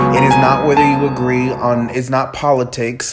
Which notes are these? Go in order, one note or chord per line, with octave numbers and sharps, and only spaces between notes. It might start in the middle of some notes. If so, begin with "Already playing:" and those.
Already playing: C#2 C#3 F#3 B3 C#6
A#5
G#5
A5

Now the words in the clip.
It is not whether you agree on, it's not politics.